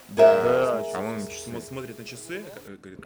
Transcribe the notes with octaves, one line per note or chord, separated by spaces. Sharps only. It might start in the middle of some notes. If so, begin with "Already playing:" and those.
G#4 A#4 E5